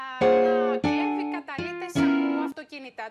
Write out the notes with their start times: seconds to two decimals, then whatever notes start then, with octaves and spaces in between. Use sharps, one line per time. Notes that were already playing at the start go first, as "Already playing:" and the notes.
0.21 A#3 F4 G#4 C5 C#5 F#5
0.84 D4 A4 F#5 G#5
1.58 F4
1.95 B3 C#4 E4 F4 G#4 A#4